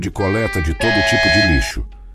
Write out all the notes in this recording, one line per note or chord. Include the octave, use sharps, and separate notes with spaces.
G4
C#5 E5 G#5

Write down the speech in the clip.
de coleta de todo tipo de lixo.